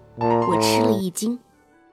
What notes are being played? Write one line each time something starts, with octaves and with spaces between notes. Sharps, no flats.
A#2 A5
A#5
C6
A2 A#5
A#5
A#5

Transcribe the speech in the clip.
我吃了一惊。